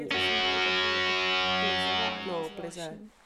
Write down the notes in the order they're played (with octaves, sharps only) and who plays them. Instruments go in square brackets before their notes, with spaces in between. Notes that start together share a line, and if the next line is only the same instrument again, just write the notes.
[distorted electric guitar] C#4 F#4